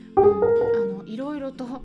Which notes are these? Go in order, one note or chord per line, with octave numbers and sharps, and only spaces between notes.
G4
G#4
A#4
A#4